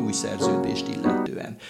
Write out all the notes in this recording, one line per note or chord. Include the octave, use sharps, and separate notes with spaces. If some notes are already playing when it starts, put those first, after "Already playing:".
Already playing: C#3 F#3 A#3 C#4 F#4
C#3 F#3 A#3 C#4 F#4
G3 B3 D#4 F#4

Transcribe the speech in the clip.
új szerződést illetően.